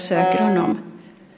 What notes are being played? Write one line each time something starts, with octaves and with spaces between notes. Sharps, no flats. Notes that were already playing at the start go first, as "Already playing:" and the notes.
F#3